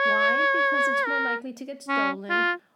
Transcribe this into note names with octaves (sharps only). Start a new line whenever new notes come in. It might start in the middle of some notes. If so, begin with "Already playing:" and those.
Already playing: C#5
A#4
C#4
F4